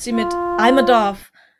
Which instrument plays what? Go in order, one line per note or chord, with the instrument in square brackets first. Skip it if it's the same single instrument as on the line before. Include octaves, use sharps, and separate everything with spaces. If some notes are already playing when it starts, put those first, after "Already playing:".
[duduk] F4